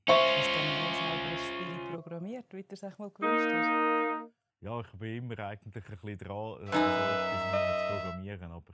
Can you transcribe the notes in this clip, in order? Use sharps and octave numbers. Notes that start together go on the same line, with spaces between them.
C#4 F4 C5 E5 C#6
A#3 D#4
F#2 D#4 B4 E5 G#5
D#5